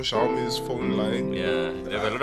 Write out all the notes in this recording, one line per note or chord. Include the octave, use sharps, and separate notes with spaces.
C3 E3 A#3 E4 A4
C3 G3 C4 E4
F3 C4 E4 G4